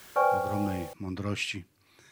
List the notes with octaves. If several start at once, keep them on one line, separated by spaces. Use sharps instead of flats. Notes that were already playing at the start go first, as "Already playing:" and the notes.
B4 C5 D5 G5 G#5 C#6